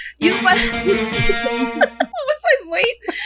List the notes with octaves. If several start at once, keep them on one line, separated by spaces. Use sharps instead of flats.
A3
A#3
A#3
A#3
A#3
A3
A#3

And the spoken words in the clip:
Yung parang, what was my point?